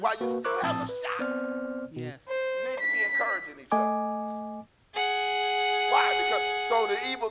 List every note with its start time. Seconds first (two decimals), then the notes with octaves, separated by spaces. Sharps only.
0.21 A#3 F#4 B4
0.45 A#4 C5 C#6 D6 F#6
0.62 A#1 A2 C4 A5 D#6 E6
0.89 B4
1.19 B3 C4 C5 D5 F6
1.96 B2
2.28 C5
2.80 B6
3.72 A3 D#5 G#5 D6
4.94 G#4 F#5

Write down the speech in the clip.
while you still have a shot, Yes. You need to be encouraging each other. Why? Because so the evil